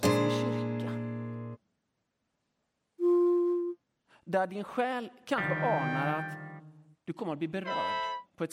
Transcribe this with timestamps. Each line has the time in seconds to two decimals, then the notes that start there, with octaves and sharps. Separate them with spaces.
0.03 A#2 G#3 D4 E4 C5
3.00 F4
5.38 D3 D#3 F3 G3 G5
7.65 A4 C5 E5 B5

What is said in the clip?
sig sin kyrka. Där din själ kanske anar att du kommer att bli berörd på ett